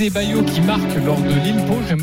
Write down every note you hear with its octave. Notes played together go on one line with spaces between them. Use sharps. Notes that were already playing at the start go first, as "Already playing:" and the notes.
C#3 F#3 D4
E4
C#3 F#3
F#4
C#3 F#3